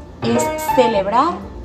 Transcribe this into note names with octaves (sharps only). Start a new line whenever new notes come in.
A#2
D#4
A5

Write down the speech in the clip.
es celebrar